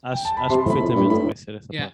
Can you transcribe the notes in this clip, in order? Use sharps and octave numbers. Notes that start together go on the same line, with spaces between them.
G5
A5
B5
C3 C6
A2
B5
F2
B5
G2
A2 B5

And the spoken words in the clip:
Acho, acho perfeitamente que vai ser essa Yeah.